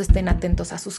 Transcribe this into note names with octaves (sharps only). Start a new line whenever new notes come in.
E3
E3
C#3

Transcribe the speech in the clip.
estén atentos a sus